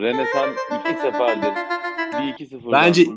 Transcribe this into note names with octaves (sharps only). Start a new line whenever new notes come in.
A4
A#4
C5
D5
C5
D4
E4
D4
D4
E4
D4
F4
F4
F4
E4
D4